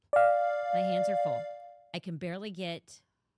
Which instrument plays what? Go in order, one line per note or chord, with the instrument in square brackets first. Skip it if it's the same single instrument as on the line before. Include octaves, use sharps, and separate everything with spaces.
[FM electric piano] D5 F5